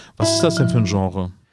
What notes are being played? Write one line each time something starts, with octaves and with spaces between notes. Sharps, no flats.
G#2 E4
F3
F3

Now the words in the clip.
Was ist das denn für ein Genre?